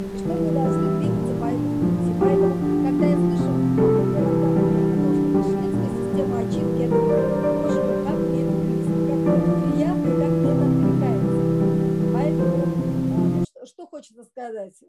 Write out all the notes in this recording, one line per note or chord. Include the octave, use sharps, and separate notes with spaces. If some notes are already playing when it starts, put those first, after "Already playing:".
Already playing: G3
E3
G3 E4
A#2
G2
F3
F3 G4
D3
F3
C3
G3 A4
E3
G3
D3
G3 G4
A#2
G3
E3
G3 A#4
D5
C5
D3
D5
G3 C5
E3
G3
E3
F3 D5
D3
E3
C3
G3
E3
G3
E3
F3 C5
C3
F3